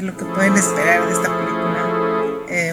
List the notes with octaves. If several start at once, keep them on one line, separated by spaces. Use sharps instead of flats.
F3 A3 C#4 E4 G#4 A4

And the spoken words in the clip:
lo que pueden esperar de esta película. eh,